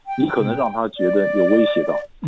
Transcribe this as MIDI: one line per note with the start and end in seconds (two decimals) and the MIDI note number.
0.07 0.22 79
0.26 0.76 79
0.97 2.01 74